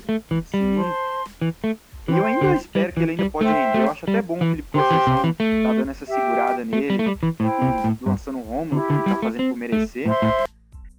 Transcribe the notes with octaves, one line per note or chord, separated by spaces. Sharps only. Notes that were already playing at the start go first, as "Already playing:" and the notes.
A3
E3
G3
C5 A5 C6
E3
A3
E3 C5 G5 C6
D3
G3
E3
G3
A3 C5 E5 G5 C6
A3
G3
E3
D3 G4 C5 G5 C6
E3
C3
E3
A3
G4 E5 G5
A3
G3
A3
G3
E3
A2 E4 C5 G5
C3
A2
G2
D3 E4 G4 E5
D3
G3
A3
C4
A3
A2 C5 E5 C6
A2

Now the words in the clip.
Sim. E eu ainda espero que ele ainda pode render. Eu acho até bom o Felipe Conceição tá dando essa segurada nele e lançando o Rômulo, que tá fazendo por merecer.